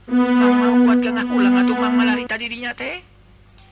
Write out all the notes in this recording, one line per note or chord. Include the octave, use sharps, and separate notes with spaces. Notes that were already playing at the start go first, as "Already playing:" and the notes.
B3
B3